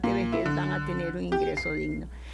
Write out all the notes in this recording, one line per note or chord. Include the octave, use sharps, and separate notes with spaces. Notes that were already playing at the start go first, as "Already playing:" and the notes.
A#2
E4
D3
G4
C7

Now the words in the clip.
de vejez van a tener un ingreso digno